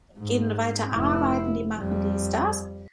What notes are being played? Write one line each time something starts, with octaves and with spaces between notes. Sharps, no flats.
G#2
F1 E4
F2 G3